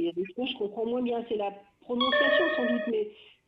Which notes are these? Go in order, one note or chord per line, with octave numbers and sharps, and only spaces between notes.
C#6
D5
D#5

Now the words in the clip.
Il y a des choses que je comprends moins bien. C'est la prononciation sans doute, mais